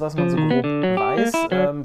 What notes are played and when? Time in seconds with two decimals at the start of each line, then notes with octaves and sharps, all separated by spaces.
0.18 F3
0.37 D#3
0.51 B3
0.64 D3
0.83 F#3
0.97 G4
1.17 A#3
1.34 E4
1.52 F#3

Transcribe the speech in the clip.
was man so grob weiß. Ähm,